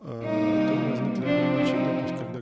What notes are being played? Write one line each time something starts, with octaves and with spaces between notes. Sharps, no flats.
C3 G3 A#3 D#4
C3 F3 C4 D4
D#4